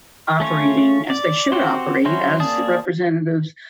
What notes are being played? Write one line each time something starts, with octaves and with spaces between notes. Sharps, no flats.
A3 C#4 F4 C#5
D5
C4 F#4 G4 C5
F#3 C#4 E4 F#4 C5
A#3 G#4 D5 A5 D#6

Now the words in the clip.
operating as they should operate as representatives